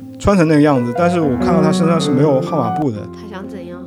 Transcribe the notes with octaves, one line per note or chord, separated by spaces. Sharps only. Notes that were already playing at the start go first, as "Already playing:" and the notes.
B4
F5
E2
F#3
D#6
D3
F3
D6
F#5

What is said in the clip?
穿成那个样子，但是我看到他身上是没有号码布的，他想怎样？